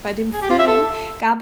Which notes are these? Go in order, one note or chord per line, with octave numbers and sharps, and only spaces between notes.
G#4
G4
F4
E5
A4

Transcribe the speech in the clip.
bei dem Film, gab